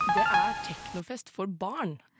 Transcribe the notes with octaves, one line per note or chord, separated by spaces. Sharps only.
D#6
G#5
A5
F6
G#5